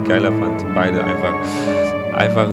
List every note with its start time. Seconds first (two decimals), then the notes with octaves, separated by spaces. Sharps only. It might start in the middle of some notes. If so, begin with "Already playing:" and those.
Already playing: A2 E3 G#3
0.27 A4
0.62 F#2 D3 G#3 A4
0.96 C#5
1.66 D5
2.00 A2 F#3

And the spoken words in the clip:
geiler fand. Beide einfach, einfach